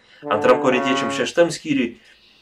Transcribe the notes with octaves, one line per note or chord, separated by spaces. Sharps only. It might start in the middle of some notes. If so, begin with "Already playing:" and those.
D3
C#3